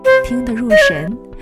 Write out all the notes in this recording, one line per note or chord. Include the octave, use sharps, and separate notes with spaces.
C5
D#5
C#5